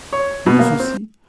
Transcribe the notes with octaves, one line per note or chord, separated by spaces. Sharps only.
C#5
B2
A#3
C4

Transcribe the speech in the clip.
Nous aussi,